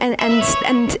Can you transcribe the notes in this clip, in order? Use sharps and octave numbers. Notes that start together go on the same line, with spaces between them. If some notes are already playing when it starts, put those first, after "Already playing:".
E5
B4
C#5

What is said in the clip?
and, and, and